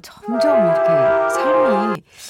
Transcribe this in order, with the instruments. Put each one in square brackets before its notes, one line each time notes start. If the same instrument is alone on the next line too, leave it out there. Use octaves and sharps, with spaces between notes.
[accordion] G#4
[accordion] G4 A#4 [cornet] E5
[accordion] F4 G#4
E4 G4
G4 A#4
[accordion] F4 G#4 [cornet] C5
[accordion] G4 A#4
F4 G#4
G4 A#4
F4 G#4